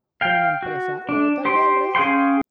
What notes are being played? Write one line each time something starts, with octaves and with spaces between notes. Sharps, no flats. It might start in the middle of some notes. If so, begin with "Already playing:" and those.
F5 G5
F#4
D4
G4 C5 G5 C6
C#4 G#4 F5 G5 C6